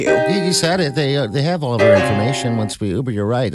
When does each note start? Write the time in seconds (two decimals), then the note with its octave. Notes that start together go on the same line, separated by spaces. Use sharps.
0.07 D#4 G4
1.79 G4 G#4 D5 E5
1.95 C3 F4 F#4 C#5 G#5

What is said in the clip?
you. You, you said it. They uh, they have all of our information. Once we Uber, you're right.